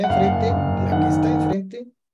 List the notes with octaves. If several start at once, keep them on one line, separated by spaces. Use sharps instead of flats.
F#5
F#1 F5
F#1
D#3 F#5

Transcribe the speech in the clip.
enfrente, la que está enfrente,